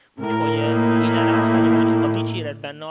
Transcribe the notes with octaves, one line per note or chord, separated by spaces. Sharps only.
A2 A#4
A#3 D#4 E4